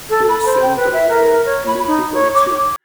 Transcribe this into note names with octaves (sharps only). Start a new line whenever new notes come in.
A4
B5
C5
G5
B4
E5
A#4
C#5
B5
D#4
C#5
D6